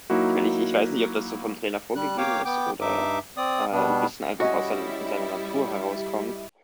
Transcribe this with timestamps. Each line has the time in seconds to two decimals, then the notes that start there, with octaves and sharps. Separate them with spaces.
0.10 F#3 A#3 D#4 E4 F#4
1.96 G3 F#6
2.18 A#3 C#5 F5 G5 D6
2.45 B3 G5 D6
2.81 G2 D#4 E5 D6
3.37 C4 D5 D#6
3.72 B2 G3 B3 D4
4.40 G3 C#4 E4 F#4 D#5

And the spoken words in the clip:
ich meine, ich, ich weiß nicht, ob das so vom Trainer vorgegeben ist oder äh, ein bisschen einfach aus sein, von seiner Natur herauskommt,